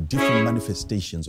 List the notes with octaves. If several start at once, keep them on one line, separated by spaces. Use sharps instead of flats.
C#4 E4 G#4 C#5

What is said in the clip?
different manifestations